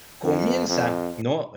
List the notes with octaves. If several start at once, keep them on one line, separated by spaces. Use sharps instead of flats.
F2
F2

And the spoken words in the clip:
comienza, ¿no?